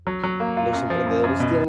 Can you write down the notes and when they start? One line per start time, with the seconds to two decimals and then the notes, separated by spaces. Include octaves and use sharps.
0.07 F#3
0.24 F#3
0.40 A#3
0.57 F4
0.73 F#2
0.90 F3
1.06 F#2
1.24 F#2
1.40 B2